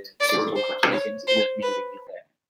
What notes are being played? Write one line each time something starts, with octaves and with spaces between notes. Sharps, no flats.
D5
C5
C#5
C5
B4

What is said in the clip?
Sí, sí, Force Awakens i 2018, eh,